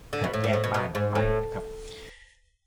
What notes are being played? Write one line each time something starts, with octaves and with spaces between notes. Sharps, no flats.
D3
B2
A2
G#2
A2
B2
B2
G#2
A2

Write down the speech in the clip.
แยกบ้านออกไปนะครับ